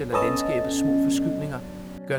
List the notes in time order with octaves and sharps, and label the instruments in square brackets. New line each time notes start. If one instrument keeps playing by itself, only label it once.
[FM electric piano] B3 C#4 A4 D#5 A5